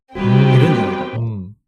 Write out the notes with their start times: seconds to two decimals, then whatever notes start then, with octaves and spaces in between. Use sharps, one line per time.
0.15 D#3 G3 B3 C4 F#4 G4 B4 G5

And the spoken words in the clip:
うん。減るんじゃないかとうん。